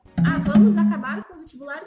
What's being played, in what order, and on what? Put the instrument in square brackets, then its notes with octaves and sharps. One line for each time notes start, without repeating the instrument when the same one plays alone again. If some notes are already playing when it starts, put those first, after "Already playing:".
[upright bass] E3
C#4
F#3
G3
G#3